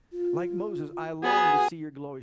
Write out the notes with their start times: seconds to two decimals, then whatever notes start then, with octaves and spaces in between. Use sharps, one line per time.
0.12 F4
1.24 B3 F#4 G#4